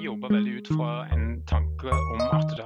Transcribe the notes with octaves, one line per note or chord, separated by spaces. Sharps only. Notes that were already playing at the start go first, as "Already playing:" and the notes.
Already playing: G#3
G#3
D#3
D#2
D#2
D#2 C#6
D#5
D#3